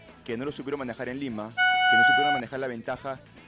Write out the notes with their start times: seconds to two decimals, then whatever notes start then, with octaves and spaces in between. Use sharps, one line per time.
1.58 F#5 F#6